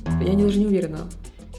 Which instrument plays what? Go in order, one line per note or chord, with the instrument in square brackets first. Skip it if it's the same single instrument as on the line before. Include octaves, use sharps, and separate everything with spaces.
[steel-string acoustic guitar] E2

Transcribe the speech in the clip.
я даже не уверена,